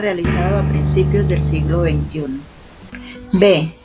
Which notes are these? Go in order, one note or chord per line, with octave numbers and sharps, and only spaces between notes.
D2 G2 D3